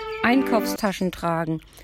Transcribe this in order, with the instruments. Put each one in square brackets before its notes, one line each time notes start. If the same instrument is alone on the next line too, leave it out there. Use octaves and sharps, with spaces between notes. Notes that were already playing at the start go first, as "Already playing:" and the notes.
Already playing: [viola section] A4
G3 B3 D4 G4